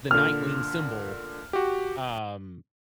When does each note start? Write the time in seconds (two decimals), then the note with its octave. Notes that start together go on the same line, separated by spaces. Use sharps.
0.11 A#2 D3 F6
1.53 F#4 G4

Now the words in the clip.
the Nightwing symbol. Um,